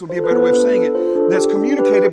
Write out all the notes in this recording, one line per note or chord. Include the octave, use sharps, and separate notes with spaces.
F4 C5
A4
B4
B3
B4
D4
A4
F4 C5
D4 A4
G4
D4
G4 B4